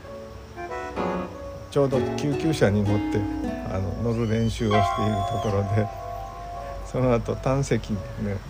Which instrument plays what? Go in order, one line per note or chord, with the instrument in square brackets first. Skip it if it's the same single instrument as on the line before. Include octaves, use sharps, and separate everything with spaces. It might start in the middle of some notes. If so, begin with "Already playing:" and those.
[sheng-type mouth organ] F4 G5
F#4 B4 E5
[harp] F2 F#3 [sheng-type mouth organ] B3 D4 G#4
[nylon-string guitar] A#2 A3 C#4 E4 F#4 G#4
D3 D#4 F#4 A5
C#4 D#4 A4 F5
A3 B3
[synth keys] E5 F5 G5 C6 C#6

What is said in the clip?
ちょうど救急車に乗ってあの乗る練習をしているところでその後胆石、ね、